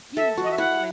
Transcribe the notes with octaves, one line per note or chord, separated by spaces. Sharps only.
A4 E5
F#4
D#5
E5
E4 F#5